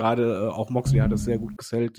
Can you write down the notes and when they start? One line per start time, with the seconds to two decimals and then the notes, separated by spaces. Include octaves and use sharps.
0.85 C#3
0.95 C#4
1.04 G#3